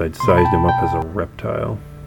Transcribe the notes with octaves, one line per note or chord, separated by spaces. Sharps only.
B2 C6
B5
A5
G5
G5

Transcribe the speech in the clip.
I'd sized him up as a reptile.